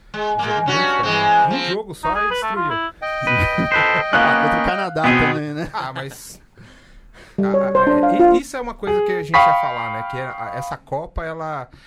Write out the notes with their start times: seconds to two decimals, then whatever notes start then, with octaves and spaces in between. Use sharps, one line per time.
0.14 G#3
0.39 G#3 A#3
0.66 G2 C#4 F#4
1.03 E3 G#3 C4
1.51 F3 C4
2.04 D#4
2.15 G#4
2.31 B4
2.42 A3
2.55 F4
2.70 E4
3.02 D#5 G5
3.27 B4
3.72 A4 B4 C5
4.13 A#3 B3 C#4 F5 F#6
5.04 B2 B3 C4 G#4
7.38 G3
7.54 C#5
7.75 C5
7.87 D4
8.03 F5
8.20 F4
8.87 G#4
9.34 F5 G5 B5 C#6 D#6 B6